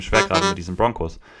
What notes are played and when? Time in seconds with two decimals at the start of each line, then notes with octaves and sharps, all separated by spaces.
0.14 G3
0.34 E3
0.41 G3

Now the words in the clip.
schwer gerade mit diesen Broncos.